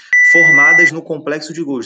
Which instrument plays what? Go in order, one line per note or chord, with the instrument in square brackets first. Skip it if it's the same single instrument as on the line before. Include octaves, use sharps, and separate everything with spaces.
[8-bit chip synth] B6